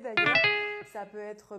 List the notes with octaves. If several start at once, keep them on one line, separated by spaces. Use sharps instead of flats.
F4
D4
E5
G#4